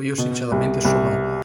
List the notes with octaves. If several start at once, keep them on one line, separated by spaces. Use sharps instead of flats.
B2
C2
C2